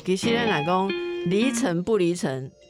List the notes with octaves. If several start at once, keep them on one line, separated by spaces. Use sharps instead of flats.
G#2 E3 G3 A#3 C#4
G#5
F4
A#3